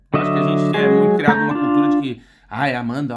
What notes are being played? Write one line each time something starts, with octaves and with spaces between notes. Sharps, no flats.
D3 F#3 D#5 E5
F#3 G#3 G#4
A3 A#5 G6
D4 F4